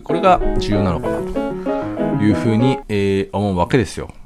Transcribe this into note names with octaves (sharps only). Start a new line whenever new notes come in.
B3 E4 G#4
A2
G#3 D#4 F#4
F#3
C#4 F#4 A4 D#5
B2
A3 E4 B4
F#3
A3 C#4
F#3
C#4 G#4 D#5
G#2
D#3 G#3 B3 E4
C#3
E3 B3 D#4
G#3
C#4 G#4